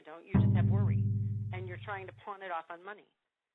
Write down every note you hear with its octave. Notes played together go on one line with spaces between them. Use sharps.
G#1 G#2 B2 G3